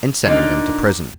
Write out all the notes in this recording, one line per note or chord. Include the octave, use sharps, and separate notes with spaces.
A#2 D3 F#3 B3 C#4 D#4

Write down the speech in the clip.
and sending them to prison.